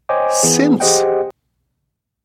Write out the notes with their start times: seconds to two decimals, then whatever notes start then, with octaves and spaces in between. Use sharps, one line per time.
0.09 C5 C#5 D#5 G5 G#5 D6
0.43 E3 B3 G#4
0.80 G4 G#4 C5 D#5 F#5 G5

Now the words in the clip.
since?